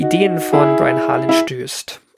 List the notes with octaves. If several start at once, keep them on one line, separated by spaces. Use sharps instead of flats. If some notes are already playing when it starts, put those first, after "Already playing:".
Already playing: D#4 F#4
E4 G#4
E4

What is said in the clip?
Ideen von Brian Harlan stößt.